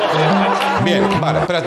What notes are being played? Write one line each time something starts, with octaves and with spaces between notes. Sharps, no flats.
D#3
G3
G3
D#3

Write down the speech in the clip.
Bien, vale, espérate,